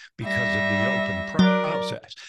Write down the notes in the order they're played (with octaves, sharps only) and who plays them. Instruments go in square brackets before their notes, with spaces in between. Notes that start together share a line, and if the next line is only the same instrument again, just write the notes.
[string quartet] G3 E5 A#6
[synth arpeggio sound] F#3 [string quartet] A#4 D5